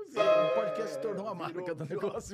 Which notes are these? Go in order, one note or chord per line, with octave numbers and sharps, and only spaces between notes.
G#4 C5 D#5 E5